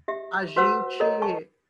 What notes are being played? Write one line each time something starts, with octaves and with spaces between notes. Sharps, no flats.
G4 E5
F#4 B4 C5 F#5 E6
A4 A#4 C#5 D#5 A#5
G#5 A5 C#6